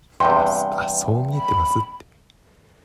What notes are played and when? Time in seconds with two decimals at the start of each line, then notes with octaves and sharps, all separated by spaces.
0.20 E2 G2 C3 G5 C6
1.33 B5